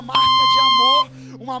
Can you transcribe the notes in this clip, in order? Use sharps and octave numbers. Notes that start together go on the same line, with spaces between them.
C6